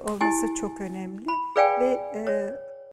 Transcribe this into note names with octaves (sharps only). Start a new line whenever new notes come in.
E4 G4 G#5
B5
G#4 B4 D5 F5 G5 G#5
C#5